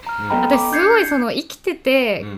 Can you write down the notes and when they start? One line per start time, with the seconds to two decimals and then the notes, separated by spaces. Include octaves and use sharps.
0.07 A#5 F6
0.30 B3 A4 D#5 G5 A#5 B5
0.53 D6
0.72 D4 G6 G#6 C7 C#7